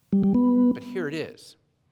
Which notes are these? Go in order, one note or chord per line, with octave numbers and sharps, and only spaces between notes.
G3
G3
B3